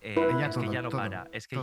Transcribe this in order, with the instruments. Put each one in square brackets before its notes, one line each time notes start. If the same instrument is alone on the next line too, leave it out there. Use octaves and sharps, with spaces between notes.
[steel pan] E4 B4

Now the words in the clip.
eh, Ella es que ya no todo, para, es que todo.